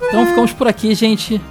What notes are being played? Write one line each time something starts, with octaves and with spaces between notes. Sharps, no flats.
B4
A5
F4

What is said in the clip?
Então ficamos por aqui, gente.